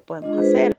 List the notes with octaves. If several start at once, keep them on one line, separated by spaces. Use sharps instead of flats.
G#3 D4 F4 D#5
G#4
C5
B4
G#4